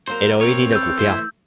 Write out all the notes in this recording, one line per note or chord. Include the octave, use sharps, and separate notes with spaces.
F#3 A#3 A#4 C5
C4 C#5
A4 B4 E6 G6
E3 A3 E4 C5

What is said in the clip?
LED 的股票，